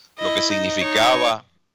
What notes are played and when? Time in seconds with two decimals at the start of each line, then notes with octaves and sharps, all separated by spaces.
0.19 E4 D#5
0.50 D#4 D#5
0.82 D#4 C#5